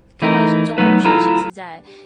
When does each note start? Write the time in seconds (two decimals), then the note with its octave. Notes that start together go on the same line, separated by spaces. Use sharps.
0.22 E3 A3 D#4 A#4
0.78 F#3 A3 B3 D#4 B4
1.05 E4 F4 A4 A#5